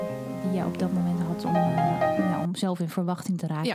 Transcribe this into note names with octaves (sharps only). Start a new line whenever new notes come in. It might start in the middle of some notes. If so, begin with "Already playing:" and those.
Already playing: G#3 C5 D#5
C3
C4
G#3
F2
C4
C4
G#3
G#3
F2 G#5
D#5 G5
C3
F5 G#5
F3
G#2 D#5 G5
D4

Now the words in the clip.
die jij op dat moment had om, uh, ja, om zelf in verwachting te raken,